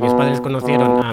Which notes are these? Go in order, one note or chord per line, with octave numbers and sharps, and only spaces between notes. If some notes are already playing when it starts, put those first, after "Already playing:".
Already playing: B2
B2